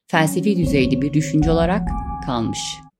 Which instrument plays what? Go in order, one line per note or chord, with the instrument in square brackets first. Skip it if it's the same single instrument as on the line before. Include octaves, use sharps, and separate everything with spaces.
[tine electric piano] F#3 C#4
[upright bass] D3 [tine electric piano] D#3 [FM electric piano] C4 C#5
[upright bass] F3 [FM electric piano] F#5
[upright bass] C4 [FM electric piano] G#5 D6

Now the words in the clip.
Felsefi düzeyde bir düşünce olarak kalmış.